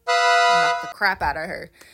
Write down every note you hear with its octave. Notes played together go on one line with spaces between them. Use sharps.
B4 F5 B5 D#6 E6 F#6